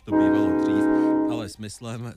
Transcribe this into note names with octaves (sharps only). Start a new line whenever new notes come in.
B2 G#3 C#4 D#4